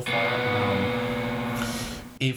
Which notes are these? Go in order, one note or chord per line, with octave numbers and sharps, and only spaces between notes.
A#2 B3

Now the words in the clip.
far. Um, it